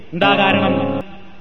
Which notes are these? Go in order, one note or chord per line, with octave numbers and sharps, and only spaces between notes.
C#3 G#3
G#3
G#2
C4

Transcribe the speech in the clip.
എന്താ കാരണം?